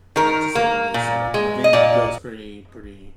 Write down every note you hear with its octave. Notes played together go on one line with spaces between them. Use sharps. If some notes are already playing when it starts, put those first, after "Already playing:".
D#3 A#4
A#3
A#2
G#3
D#5
A#2 D5